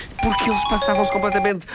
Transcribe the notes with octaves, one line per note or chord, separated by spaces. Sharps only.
G5
B5
G#5
C#6
C#5
G5
C7
G5